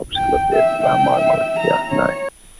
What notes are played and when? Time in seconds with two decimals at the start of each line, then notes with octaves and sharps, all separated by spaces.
0.16 G5
0.53 E5
0.85 G5
1.17 E5
1.59 A#5
1.92 C#5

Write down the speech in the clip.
opiskelijat tiedettiin vähän maailmallekin ja näin.